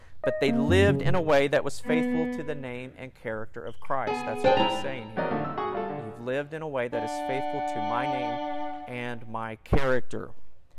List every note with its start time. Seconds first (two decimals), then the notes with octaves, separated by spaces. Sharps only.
0.24 D#5
0.48 A#3
0.69 F#2
0.88 C#3
1.86 B3
4.07 B3 G#4
4.44 D4 G#4 C5 G5
4.57 E4 A#5
5.17 E2 F#3 C4 A#4 D5 D#5
5.31 D3 A3 D#4 F4
5.45 E6
5.57 F#4 G#4 F#5 C#6
5.72 G3 F4 A4
5.90 D3
6.93 D4 F#5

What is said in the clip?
but they lived in a way that was faithful to the name and character of Christ. That's what he's saying here. You've lived in a way that is faithful to my name and my character.